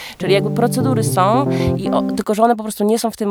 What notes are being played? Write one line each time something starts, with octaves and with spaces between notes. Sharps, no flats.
F3
D3 G3
A#2 D3
C3
C3
C3 F3
C3 F3
G3 C4